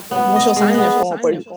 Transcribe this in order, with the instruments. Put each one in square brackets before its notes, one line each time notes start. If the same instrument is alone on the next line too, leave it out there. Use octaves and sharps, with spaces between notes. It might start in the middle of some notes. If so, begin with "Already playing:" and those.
[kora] B3
D#5
G#3
B3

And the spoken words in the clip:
muchos años, como por